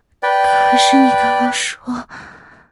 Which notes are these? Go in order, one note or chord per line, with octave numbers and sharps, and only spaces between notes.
B4 D5 G5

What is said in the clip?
可是你刚刚说，